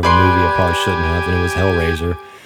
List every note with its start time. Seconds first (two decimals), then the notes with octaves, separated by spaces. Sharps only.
0.03 G4 B4 D5 G#5 C6